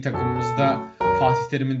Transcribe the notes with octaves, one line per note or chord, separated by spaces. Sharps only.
F#2 F#3 A4
A4
A2 F#3
F#2 F#3 A#4
A#4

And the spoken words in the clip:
takımımızda Fatih Terim'in